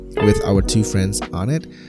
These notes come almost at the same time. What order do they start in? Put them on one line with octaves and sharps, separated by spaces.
G#4 A5 A4